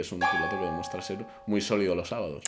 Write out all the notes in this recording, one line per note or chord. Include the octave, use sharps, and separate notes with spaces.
C#5 G5 G#5 D6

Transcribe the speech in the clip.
Es un piloto que demuestra ser muy sólido los sábados.